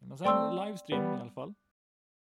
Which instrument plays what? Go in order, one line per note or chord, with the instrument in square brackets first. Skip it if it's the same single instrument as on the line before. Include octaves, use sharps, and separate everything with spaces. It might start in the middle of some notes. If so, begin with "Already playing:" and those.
[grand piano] A3 C4 [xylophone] D5 G5 C6 E6
[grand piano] G3 B3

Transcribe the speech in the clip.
Men sen livestream i alla fall.